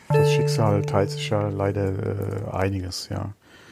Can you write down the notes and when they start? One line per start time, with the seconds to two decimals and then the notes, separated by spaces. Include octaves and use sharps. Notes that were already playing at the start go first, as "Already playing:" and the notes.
0.10 D3 A4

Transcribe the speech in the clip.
das Schicksal teilt sich ja leider äh, einiges, ja.